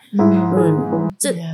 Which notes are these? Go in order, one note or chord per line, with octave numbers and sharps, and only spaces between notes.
G#2 E4
E3 G#4
E3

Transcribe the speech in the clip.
嗯嗯，这